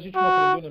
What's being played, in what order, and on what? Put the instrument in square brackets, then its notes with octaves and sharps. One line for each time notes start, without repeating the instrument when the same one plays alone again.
[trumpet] F#4